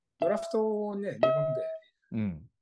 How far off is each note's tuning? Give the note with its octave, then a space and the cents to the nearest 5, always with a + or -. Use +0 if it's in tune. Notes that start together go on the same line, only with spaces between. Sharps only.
E5 +25
E5 -45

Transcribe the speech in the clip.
ドラフトをね、日本でうん。